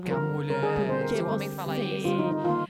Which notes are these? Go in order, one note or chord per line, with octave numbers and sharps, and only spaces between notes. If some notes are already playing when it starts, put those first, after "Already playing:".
D3 G3 C4 A#4
D3 G3 C4 A#4
G#4
D3 G3 C4 C5
A#4
G4
D3 G3 C4
D3 G3 C4 G4
D3 G3 C4 F4
D#4
D#4
D#3 A#3 F4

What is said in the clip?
Porque a mulher. Porque Se o homem falar isso.